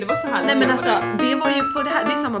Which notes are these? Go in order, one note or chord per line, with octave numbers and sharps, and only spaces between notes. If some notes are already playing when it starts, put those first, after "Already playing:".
E5
C#4
A3
A#2
F4
A#2
D#4
C#4
E6
D6
E4
D4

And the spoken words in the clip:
det var så härligt Nej men alltså där. det var ju på det här, det är samma